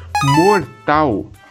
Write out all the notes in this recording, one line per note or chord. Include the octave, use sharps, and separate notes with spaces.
G#5
D#6
B5
A5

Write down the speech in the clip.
mortal